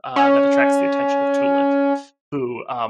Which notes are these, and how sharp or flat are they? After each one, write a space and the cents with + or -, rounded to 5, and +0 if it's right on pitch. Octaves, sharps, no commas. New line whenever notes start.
C#4 +15